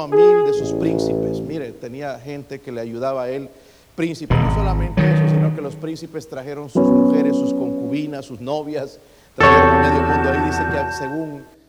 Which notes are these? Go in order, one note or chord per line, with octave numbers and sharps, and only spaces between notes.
G#4
A1
D#1 B2
G#1
D#3 F#3
F#3 B3 C#4
E2 C3 F#4 A4 C#5 A5 G6